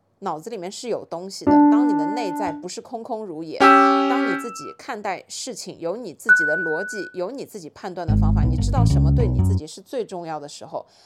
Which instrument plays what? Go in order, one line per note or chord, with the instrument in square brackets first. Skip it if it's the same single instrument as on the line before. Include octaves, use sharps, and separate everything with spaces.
[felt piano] D4
[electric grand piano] C#4 G4 G#5 E6
[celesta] F#6
[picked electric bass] G#1
B1
G1
A1
C#2
B1
F#2